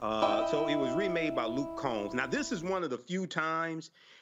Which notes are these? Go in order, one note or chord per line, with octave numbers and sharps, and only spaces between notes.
E4 D#5 G5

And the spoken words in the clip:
Uh, so it was remade by Luke Combs. Now, this is one of the few times